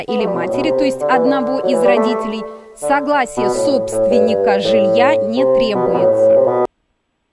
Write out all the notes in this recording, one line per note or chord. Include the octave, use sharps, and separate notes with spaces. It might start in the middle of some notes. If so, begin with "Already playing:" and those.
B3
A3
G3
B2
A2
B2
C3
D3
E3
D3
F#3
E3
G3
A3
A3
D3
B2
A2
A2
G2
G2
A2
C3
B2
G2
B2
A2
A2
C3
B2